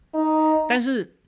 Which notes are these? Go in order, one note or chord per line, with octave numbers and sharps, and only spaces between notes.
D#4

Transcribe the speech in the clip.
但是。